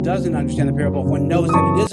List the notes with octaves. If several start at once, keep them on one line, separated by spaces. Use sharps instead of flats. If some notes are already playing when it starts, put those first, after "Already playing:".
Already playing: D#2 C#3 F#3
C4
D#2
C#3
F#2
C#3
E3
D#6
F#2 A5 C#6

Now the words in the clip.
doesn't understand the parable if one knows that it is